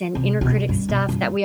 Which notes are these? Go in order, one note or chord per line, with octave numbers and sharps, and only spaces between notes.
C3
B2
G2
B2
G2